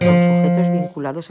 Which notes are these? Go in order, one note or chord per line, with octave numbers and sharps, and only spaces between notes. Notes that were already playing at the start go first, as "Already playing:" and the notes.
F3